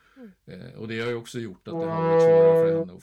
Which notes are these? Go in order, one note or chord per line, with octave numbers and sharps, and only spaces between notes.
E3